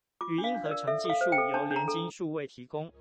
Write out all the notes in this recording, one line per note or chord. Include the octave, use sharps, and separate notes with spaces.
F4 D6
D4
F5
D4
D5
A#4
A4 E5
A4 F5
C5
G5
A4
D4 A5
D4
A#5
A4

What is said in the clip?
语音合成技术由联金数位提供。